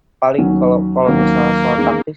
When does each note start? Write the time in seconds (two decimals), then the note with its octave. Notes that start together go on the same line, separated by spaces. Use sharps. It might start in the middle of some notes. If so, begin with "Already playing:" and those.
0.38 D#2 D#3 F#3 C#4
1.07 D#2 D#3 F#3 A#3 C#4
1.75 E2 D#3 G#3 C#4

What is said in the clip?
paling kalau kalau misalnya soal taktis